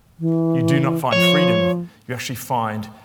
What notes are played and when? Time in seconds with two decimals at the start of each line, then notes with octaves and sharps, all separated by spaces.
0.19 E3
1.12 F3 C#5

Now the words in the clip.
you do not find freedom, you actually find